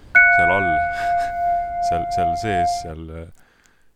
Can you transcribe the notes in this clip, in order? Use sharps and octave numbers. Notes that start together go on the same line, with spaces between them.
F5 F#6 C#7